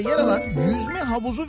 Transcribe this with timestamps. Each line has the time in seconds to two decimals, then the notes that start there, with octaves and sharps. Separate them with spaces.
0.05 A#4 B4 D5 D6 E6
0.17 A#3 C4 D#4 B4 D5 F5
0.36 C#7
0.55 B3 C4 F4 A4 B4 C5
0.70 D2 A5
0.87 F6 A6 C7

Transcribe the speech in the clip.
yer alan yüzme havuzu